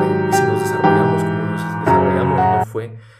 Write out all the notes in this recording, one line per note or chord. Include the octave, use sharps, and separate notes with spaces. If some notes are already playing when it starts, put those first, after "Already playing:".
Already playing: G#2 D#3 F#3 G4
G4
G#2 E3 G4
F#2 C#3 F#3
F#4